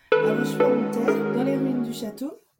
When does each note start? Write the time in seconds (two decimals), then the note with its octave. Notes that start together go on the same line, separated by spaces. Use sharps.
0.12 D#3 G#3 C#4 F#4 A4 B4
0.60 A4 B4
1.08 G#4 A#4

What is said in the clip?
à Rochefort-en-Terre, dans les ruines du château.